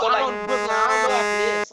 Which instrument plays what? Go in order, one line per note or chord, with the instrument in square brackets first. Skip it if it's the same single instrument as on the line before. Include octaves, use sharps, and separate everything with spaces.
[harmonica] A3
G#3
G#3
A3
A3
G#3